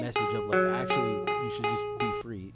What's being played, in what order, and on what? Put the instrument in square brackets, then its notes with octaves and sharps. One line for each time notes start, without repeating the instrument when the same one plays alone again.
[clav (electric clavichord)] G#4
F#3
G#4
G#4
G#4
G#4